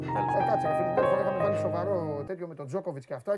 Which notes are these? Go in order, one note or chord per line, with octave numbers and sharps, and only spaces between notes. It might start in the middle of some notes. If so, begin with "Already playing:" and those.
Already playing: F2 C3 D#3
A#5
G#5
G#5
G5
D#5
C5
C#5
G#2 D#3 D#5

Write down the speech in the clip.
Τέλος ε, πάντων. κάτσε, ρε φίλε, την άλλη φορά είχαμε βάλει σοβαρό τέτοιο με τον Τζόκοβιτς και αυτά